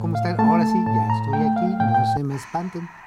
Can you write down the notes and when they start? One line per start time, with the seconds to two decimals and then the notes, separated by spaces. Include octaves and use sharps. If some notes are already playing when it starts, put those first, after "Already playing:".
Already playing: A2
0.15 F5
0.39 A3 A5
0.63 A5
0.86 A2 A5
1.10 A#5
1.33 A3 G5
1.56 F5
1.80 A2 G5
1.95 G5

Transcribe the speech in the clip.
¿Cómo están? Ahora sí, ya estoy aquí, no se me espanten.